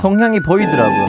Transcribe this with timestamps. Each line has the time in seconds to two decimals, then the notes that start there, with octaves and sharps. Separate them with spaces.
0.14 F#6
0.59 D1 G#5 A5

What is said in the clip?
성향이 보이더라고요.